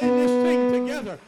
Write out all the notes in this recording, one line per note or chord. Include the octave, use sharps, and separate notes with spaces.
B3